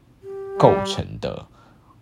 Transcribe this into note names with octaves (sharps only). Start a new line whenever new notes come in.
G4
G3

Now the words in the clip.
构成的。